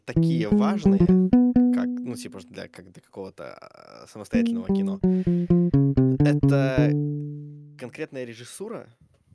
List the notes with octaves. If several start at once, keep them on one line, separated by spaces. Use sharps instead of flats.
E3
G#3
G3
F3
F#3
B3
B3
A#3
G3
F#3
F3
F3
C#3
C3
D3
C#3
D3